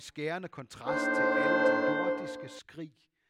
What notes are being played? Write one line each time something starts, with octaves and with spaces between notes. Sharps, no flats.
A2 D#3 A#3 D4 C5